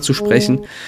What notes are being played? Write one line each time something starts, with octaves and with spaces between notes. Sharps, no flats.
G#3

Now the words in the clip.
zu sprechen,